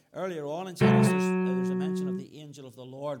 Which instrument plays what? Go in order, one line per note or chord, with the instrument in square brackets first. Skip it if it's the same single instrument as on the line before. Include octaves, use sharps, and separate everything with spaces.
[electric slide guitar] C3 F#3 G#3 A4
F#3